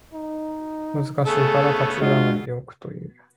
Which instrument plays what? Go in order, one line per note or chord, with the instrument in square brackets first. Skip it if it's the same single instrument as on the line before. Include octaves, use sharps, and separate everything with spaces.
[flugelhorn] D#4
[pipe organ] C#3 A3 B3 [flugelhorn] G#4 [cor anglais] A4
[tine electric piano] G#3 D4 [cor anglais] F4 [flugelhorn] F#4